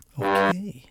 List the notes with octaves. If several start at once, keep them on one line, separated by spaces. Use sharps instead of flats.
G2